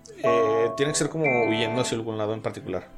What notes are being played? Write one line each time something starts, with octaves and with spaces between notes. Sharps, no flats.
A#2 C#3 C#4 E5 C#6
E2
E2 D3 A3 C7 D7